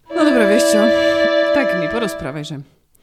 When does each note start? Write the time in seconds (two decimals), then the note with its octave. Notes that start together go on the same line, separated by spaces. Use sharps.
0.11 E4 D5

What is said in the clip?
no dobre, vieš čo, tak mi porozprávaj, že